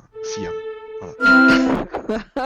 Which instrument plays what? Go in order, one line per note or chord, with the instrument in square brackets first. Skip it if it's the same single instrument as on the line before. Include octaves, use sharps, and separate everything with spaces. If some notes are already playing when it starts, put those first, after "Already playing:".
[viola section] A4
[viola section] C4 E4 B4 [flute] F6